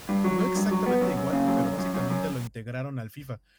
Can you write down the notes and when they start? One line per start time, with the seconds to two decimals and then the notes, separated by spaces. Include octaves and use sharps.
0.09 G2
0.24 F#3
0.40 F#3
0.56 G2
0.71 F#3
0.86 B3
1.01 F#2
1.17 F#2
1.33 C#3
1.48 F#2
1.64 F#2
1.79 F#2
1.94 F#2
2.10 F#2